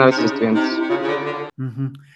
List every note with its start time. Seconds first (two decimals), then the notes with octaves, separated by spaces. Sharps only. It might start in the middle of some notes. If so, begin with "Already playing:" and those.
0.10 C3
0.16 C#3 D#4
0.35 D4
0.52 C3 D#4
0.70 E4
0.80 C3
0.88 C#3 F4
1.01 C#3
1.07 D3
1.24 D3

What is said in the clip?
a veces estudiantes. Uh -huh.